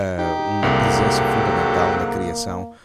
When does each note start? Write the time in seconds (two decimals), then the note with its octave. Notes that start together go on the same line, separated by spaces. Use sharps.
0.19 D#4 G4
0.63 C2 G#2 D3 F#3 A#3